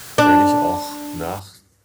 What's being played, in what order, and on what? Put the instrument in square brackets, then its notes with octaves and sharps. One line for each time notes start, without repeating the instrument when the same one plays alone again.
[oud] D4